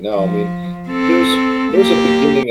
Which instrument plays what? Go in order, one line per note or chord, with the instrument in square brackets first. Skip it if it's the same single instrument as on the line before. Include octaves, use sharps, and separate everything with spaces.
[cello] F3
C4 A4
A#3 G4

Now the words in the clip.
now. I mean, there's there's a beginning